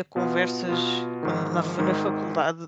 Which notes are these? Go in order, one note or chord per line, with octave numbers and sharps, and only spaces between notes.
B2 B3 F4
B2 B3 F4
G#1 G#2 D#3
G#1 G#2 D#3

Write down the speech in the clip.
a conversas quando andava na faculdade